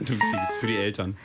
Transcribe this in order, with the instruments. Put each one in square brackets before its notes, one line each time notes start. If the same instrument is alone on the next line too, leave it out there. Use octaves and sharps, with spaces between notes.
[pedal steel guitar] A3 A#5
E5 G#5
G#4
A4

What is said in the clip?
Vernünftiges für die Eltern.